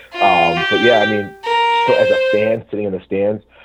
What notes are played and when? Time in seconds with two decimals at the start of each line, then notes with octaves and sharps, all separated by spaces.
0.13 F4
0.57 G4
1.44 A#4
1.88 C5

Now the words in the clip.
Um, but yeah, I mean, so as a fan sitting in the stands,